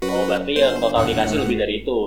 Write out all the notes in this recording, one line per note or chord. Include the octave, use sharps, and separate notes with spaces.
F#2 F#4 B4
G1 C5
D2 A2 F#5